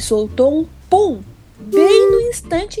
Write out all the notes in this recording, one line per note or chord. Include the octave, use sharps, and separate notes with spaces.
G4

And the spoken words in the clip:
soltou um pum bem no instante